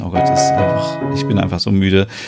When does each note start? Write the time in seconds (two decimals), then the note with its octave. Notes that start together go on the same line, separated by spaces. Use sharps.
0.15 C#3 D#5 F#5
0.36 D#5 F#5
0.58 E3 B4 D#5
1.01 C#3